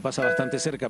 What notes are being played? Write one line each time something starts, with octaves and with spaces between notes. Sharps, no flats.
E4 B4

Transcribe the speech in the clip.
pasa bastante cerca,